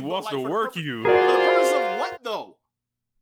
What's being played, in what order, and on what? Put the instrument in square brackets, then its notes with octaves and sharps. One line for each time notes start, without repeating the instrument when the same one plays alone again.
[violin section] F4 C5 [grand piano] F#4 A#4 [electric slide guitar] G#4 D5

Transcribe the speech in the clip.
wants like, to work purpose- you. for the purpose of what though?